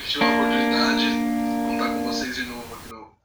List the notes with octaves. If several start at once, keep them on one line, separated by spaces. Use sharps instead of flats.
A#3 D4